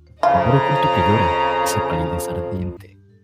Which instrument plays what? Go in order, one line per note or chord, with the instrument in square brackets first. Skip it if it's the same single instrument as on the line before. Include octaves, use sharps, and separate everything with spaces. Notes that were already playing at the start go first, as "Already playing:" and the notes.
[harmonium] F2 F3 [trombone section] C#3 [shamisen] F4 [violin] D#5 A#5